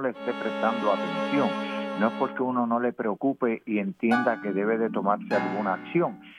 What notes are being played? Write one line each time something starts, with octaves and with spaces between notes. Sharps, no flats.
G#3 C#4 A4 C#5
D4 F#5 G#5 D6
F3 G#3 D4
F#3 A3 C4
C#2 B2 D4 G#5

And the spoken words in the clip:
le esté prestando atención, no es porque uno no le preocupe y entienda que debe de tomarse alguna acción,